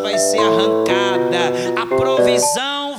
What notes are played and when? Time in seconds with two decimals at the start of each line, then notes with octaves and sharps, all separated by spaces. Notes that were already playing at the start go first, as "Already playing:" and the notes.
Already playing: G2 B4
0.13 E5
0.38 A2 C6
0.64 B4
0.89 B2 F4
1.15 F4
1.41 B4
1.66 F4
1.91 C3 G4
2.17 B2 D5
2.42 A5